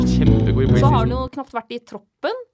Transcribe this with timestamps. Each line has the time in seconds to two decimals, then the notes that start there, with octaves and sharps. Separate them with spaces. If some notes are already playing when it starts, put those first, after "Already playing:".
Already playing: B1 B3
0.26 A1 A2
0.66 C#2 B2